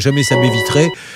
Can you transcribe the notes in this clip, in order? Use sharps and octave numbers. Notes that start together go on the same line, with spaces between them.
B5
F#4 C#5 A#5